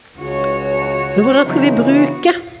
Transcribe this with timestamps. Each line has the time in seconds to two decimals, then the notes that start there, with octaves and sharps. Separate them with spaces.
0.17 C#2 F#4 C#5
1.44 C#3 E3 F#3 C4 D#4
1.80 B3 F#4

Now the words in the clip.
Men hvordan skal vi bruke